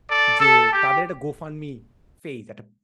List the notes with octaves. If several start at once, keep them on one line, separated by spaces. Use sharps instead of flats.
A4 D5
A4
G4